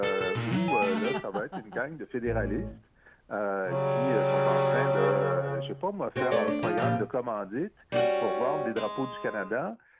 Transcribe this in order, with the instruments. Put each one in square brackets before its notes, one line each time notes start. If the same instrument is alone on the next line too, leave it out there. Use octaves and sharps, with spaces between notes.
[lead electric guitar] A4
A4
A#2
F#3
G#5
A3
G4
[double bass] A1
[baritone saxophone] C#3 [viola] F#3 G3
[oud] C4 F#4
A3 C#5 D5
D4
F3
A#2 F3 G3
[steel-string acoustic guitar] G3 C#4 F#4
G#3